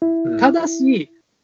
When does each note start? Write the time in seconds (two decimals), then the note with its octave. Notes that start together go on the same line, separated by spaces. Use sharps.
0.02 E4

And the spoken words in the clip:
うんただし、